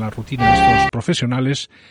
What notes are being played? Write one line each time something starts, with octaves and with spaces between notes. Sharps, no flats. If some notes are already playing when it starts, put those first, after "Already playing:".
C#2 C#3 F3 G4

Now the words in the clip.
la rutina de estos profesionales